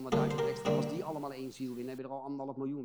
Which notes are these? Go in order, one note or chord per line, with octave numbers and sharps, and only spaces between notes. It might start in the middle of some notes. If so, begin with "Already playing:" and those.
G2 D3 G3 A#3 F4 A4
C5
G4 A#4
G2 D3 G3 A#3 C4 E4